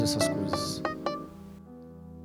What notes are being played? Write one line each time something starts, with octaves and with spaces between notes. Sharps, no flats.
D#3 F#3 A3 C4 D#4 E5
D5
D#5
D5